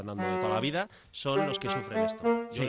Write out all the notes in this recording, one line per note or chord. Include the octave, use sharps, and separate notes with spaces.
F#3
G3
G3
A3
A#3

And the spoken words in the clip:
andando de toda la vida, son los que sufren esto. Yo Sí.